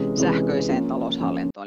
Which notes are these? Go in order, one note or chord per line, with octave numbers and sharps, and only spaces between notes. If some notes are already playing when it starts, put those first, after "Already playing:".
Already playing: C3 E3 G#3 C#4
C3 E3 G#3 C#4
F3 A#3 C#4 F4
F3 A#3 C#4 F4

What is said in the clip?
sähköiseen taloushallintoon.